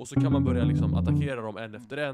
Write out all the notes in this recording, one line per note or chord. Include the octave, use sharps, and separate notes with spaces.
C3 C#4
F2 C#4
F2 B3
D3
F2
F2
D3